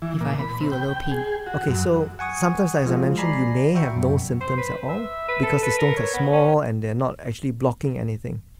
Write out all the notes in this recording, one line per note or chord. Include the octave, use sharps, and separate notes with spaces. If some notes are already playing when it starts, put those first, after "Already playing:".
E3
A#2
B5
C3
G5
G#4
F#4
F#2
F#5 G#5 C#6 D#6
F3 G#3 F4 F#4
D5 G#5 A#5 B5 C7
F#4 E5 G5 C#6
F#2 B2
C5
B4
E5
B4
A4
B4
A#4
C#5
B3
C#4